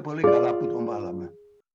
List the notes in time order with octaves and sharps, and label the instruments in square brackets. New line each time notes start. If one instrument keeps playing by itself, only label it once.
[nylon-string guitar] F4 D5 [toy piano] G#4